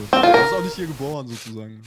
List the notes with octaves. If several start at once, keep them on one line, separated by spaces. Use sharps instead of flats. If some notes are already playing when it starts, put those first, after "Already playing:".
C4
F4
A#4